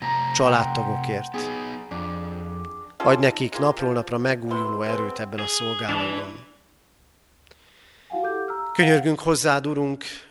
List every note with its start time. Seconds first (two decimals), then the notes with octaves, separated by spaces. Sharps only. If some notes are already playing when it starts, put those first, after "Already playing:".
0.02 C3 A3 A5 A#5
0.45 F#5 G5 C6
1.34 B3 D#4 G#4
1.91 F2 D4
3.00 C#4 F4 G4 A4
3.30 D#4
3.52 G#3 A#3 F4 G4
3.79 F3
4.50 C3 B3 E4 C6
4.86 B2 G#3 C4
5.39 G#4
5.89 E3 D4
8.10 E4 F#4 F5 F#5 G#5
8.22 G4 A4 D6 G6
8.48 A#5 E6 F6
8.80 F5 F#5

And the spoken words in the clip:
családtagokért. Adj nekik napról napra megújuló erőt ebben a szolgálatban. Könyörgünk hozzád, Urunk,